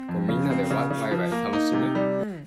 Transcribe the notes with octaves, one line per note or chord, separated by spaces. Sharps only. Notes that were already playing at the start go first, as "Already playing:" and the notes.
Already playing: C4
F2
C#3
C4
C#3
C#3
F3
A#3
D#4
C3
G3